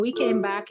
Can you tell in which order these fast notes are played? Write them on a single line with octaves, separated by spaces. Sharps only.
F4 A4 F#4 E5